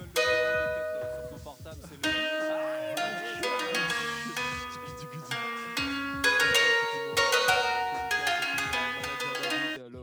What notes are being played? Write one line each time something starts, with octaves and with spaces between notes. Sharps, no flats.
B4 D#5
D#4
F4
B3
D#4
C#4
A#3
B3
A#3
C#4
G#4 B4
A#4 C#5
A#4 C#5
A#4 C#5
B4 D#5
F#4 A#4
G#4
F4
C#4
G#4
B3
B3
B3
C#4
F4
D#4